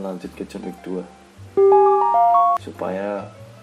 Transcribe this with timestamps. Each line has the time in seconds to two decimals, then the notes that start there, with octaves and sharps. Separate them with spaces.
1.57 G4
1.72 G#5
1.86 D6
2.01 A#5
2.14 F5
2.34 C#6